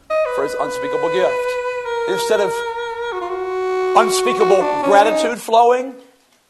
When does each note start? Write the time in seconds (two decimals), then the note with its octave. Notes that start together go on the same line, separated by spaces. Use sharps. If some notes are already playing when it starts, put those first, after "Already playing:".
0.10 D#5
0.25 B4
0.41 B4
1.85 A#4
3.12 F#4
3.21 F4
3.30 F#4
4.40 F#4
4.61 D4
4.83 C#4
5.04 D#4